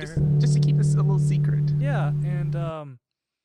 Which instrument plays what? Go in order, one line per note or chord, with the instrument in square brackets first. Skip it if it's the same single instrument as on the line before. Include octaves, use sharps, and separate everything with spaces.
[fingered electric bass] D3 F#3